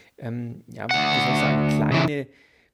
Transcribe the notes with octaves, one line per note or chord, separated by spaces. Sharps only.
D2 F#5
C#3 E3